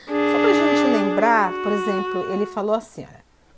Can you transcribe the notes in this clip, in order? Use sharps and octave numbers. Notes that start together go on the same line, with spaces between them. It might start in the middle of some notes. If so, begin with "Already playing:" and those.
D4 G#4
F#4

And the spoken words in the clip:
Só para a gente lembrar, por exemplo, ele falou assim: olha,